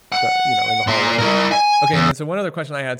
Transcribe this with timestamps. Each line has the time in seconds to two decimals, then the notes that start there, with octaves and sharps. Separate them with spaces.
0.12 F#5
0.87 A#2 C6
1.18 E4 A#4
1.52 G#5
1.93 E2